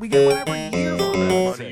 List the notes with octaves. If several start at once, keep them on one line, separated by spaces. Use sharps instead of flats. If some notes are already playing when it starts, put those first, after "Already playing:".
C#3
G5
D#3
F2
G4
F#2
F#3